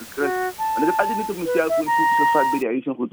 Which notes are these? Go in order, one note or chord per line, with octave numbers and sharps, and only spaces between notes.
F#4
A5
B4
E5
A#5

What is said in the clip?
'n Chris want ek het altyd net op myself om foto's gevat by die huis en goed